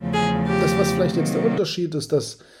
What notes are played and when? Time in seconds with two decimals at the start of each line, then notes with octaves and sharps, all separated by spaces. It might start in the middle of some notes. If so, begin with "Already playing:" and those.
Already playing: E2 C#3 F3 A3
0.13 G#4
0.48 G4
1.15 C3 D#3 F#3 A#3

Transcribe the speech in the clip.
Das, was vielleicht jetzt der Unterschied ist, dass